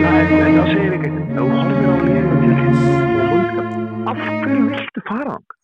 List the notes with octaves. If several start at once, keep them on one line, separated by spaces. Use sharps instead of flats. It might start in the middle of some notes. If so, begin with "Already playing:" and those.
Already playing: F2 D#3 D#4
D#2 C#3 C#4
F4
A2
D#4
C#4